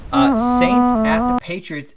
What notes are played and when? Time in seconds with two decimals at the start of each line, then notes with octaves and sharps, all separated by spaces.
0.14 C#4
0.34 A3
0.42 B3
0.68 B3
0.96 A3
1.23 B3